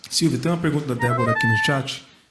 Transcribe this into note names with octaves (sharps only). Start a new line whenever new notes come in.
A#5
E5
C5
D#5
A5